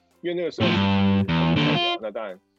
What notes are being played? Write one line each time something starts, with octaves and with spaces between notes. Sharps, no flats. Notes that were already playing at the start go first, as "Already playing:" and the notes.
A2 F3
G2
E2
D#2 D3
F4